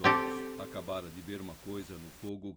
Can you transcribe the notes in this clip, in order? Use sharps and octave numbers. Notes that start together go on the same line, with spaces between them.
C4 G4 A4